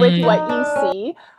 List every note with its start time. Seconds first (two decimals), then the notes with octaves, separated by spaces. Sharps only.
0.23 D#4
0.49 D4
0.76 C#4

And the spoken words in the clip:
with what you see